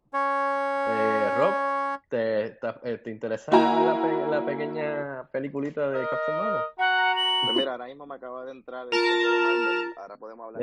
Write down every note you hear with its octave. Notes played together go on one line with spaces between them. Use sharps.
C#4 C#5
A#3 E4 F#4 G#5 A#5
A#4 D#5
F#4 F#5 A#5
F#7
F4 A#4 A5 A#5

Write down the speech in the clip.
Eh, Rob, ¿te, te, eh, ¿te interesa la, la pequeña peliculita de Captain Marvel? Pues mira, ahora mismo me acaba de entrar el cheque de Marvel, ahora podemos hablar